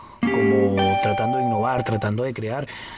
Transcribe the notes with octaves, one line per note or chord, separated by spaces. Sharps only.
A#3 C#4 G4
D5 G5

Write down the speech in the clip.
como tratando de innovar, tratando de crear.